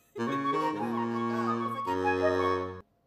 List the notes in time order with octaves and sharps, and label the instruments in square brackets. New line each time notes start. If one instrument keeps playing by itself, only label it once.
[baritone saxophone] A#2
[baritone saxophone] C#3 [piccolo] C#6
[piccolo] C#6
[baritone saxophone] D#3
[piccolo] A#5
[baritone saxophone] G#2
[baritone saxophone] A#2 [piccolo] G#5
[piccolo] C#6
A#5
C#6
C#6
D#6
C#6
C#6
[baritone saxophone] F#2 [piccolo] A#5
[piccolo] G#5
D#5
C#6